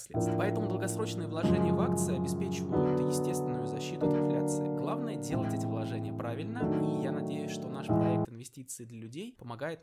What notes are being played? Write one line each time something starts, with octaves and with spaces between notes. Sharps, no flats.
A2 F3 A#3 D4
F#2 C#3 F3 G#3
D3 F#3 B3 D4
D3 F#3 A#3 D4
A2 E3 G#3 C4
D#3 F#3 A3 D4
A2 E3 G#3